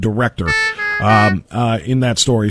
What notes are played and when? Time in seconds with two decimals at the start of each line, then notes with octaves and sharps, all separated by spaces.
0.47 A4
0.78 G#4
1.08 F#4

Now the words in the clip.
director, um, uh, in that story.